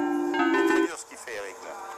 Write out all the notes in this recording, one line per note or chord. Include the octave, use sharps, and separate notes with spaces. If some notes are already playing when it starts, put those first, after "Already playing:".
Already playing: D4 F4
F4
C#4 E4
E4 G4
E4 G4